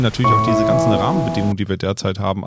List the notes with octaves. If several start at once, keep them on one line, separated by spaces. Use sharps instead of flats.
A2 C#6
E4
E3
B3
E3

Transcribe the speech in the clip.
natürlich auch diese ganzen Rahmenbedingungen, die wir derzeit haben.